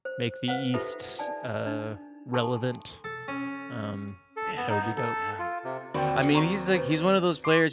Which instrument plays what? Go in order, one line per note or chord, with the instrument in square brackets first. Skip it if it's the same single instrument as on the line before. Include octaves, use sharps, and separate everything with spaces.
[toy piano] C5
B4 C5 F5 F#5
D#4 F4 G4 A4 B4 E5
D#4 D5 G#5 A5
D4 D#4
A4 G#5 A5 C6 C#6
[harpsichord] A4
C#4
[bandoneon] A4
B3
D#4
B3
A4
F4
C3
[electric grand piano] D#2 C4 D5 [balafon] D3 C6 [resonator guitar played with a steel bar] F#4 F#5 G5
[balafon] A#5 C6 C#6
B4 C5
[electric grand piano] C6 D6 C7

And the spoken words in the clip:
make the East uh, relevant. Um, that would be dope. Yeah. I mean, he's like he's one of those players.